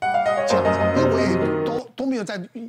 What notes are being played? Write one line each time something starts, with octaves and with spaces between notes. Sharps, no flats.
F#5
F5
D#5
C#5
F#2 C5
F#2 D#5
F#2 D#5
C3 C5
C3
D#5
F#3
D#3